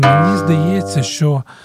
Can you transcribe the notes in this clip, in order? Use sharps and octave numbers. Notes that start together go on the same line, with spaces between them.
G2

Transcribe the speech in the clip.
Мені здається, що